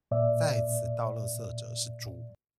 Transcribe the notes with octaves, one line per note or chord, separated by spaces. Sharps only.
A#2 D5 E5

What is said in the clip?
“在此倒垃圾者是猪”。